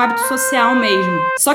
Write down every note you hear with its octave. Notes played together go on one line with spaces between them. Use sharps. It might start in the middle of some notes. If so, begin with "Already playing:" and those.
Already playing: A#4
C5